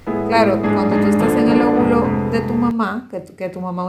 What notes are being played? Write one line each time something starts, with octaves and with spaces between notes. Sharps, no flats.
A2 G#3 B3 E4 G#4
A2 G#3 B3 E4 G#4
G#2 G#3 D4 G#4
G#2 G#3 D4 G#4
D3 F3 B3 D4
D3 F3 B3 D4
F2 C3 G#3 B3
F2 C3 G#3 B3